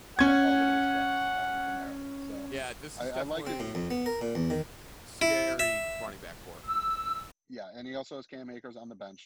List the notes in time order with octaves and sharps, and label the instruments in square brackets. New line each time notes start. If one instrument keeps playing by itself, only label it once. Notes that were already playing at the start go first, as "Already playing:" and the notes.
[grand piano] C#4 G#6 [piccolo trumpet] F#5
[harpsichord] C4
A2
F2
B3
A#4
A#2
E2
D#3
E4
E5
[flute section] E6